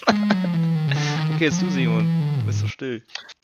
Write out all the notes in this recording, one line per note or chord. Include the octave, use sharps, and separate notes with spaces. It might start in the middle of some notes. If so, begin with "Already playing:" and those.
G#3
F#3
F3
E3
D#3
C#3
D3
D#3
F3
F#3
E3
E3
D3
G#2